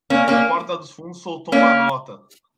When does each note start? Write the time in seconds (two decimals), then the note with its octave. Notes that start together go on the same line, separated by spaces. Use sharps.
0.10 A#3 C#4
0.28 A#3 C#4
1.52 A#3 C#4